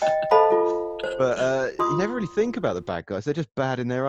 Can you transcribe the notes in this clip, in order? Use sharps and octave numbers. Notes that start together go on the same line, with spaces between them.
D#5 G5
A4 C5 D#5 F5 A5 B5
F4 A4
C5
F4 C6 D#6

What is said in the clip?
but uh, you never really think about the bad guys; they're just bad in their